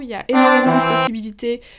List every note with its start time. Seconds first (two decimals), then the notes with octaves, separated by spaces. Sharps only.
0.34 C4 D4
0.66 E3 C4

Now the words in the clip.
Il y a énormément de possibilités